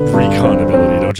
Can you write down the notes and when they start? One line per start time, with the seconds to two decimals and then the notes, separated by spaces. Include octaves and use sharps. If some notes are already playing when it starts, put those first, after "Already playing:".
Already playing: D3 B4
0.14 G2
0.44 C4
0.73 C4